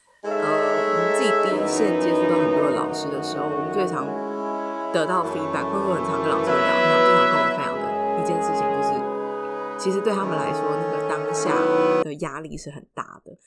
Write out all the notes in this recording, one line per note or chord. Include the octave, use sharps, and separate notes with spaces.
G#3 D#4 A4 C#5 E5
F#2 E3 B3 D#4
F#2 D#3 A3 D#4 F#4
G#3 C#4 E4
F#2 E3 A3
F#3 B3 E4 B4 E5
F#2 C#3 G#3 C#4 G#4
C#3 G#3 D#4 G#4 B4
D#3 A3 C#4
D#3 F#3 B3 E4 B4